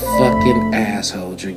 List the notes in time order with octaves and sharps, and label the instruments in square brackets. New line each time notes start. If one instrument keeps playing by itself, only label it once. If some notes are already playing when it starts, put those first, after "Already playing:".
[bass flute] A3 [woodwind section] B5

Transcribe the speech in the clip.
fucking asshole, Drew.